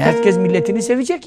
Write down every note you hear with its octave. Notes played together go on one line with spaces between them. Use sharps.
A#3 A#4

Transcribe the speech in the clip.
herkes milletini sevecek